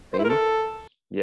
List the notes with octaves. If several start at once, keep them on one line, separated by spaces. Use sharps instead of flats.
C5
E4
A#4
A4